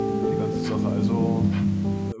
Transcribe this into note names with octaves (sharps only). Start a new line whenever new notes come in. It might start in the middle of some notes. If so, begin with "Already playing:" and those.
Already playing: A2 C#4 G4 A4
G#3
G4 A4
E3
B3
G#2
G3
E3
G2
G2
G3